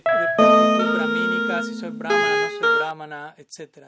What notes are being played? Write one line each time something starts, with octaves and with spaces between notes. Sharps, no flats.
E5 G#6
A3 B3 D#5
A#4
G#4
A#4